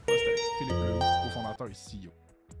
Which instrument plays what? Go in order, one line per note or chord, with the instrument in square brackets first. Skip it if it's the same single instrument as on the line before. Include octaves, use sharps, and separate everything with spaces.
[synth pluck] A#4
A#5
F2
G5